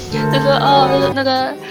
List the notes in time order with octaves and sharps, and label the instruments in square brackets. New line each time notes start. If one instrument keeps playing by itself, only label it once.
[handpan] D3 A3 A#4 [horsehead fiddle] A4 C5
[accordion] F#2 G3 D#6 [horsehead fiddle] F#4 C#5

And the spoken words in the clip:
就说哦，那个